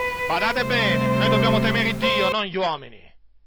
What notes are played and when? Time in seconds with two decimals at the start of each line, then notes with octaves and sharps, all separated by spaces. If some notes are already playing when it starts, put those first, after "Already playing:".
Already playing: B4
0.56 D2 C3 G3 C5
2.02 C5